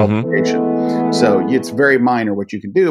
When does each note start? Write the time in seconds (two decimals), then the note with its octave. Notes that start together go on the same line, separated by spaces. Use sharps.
0.23 E3 G#3 A3 B3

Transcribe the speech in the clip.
publication. Mm-hmm. So it's very minor what you can do.